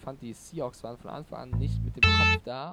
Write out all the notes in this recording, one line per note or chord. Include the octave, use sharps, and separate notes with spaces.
A1
F2 G#3 A4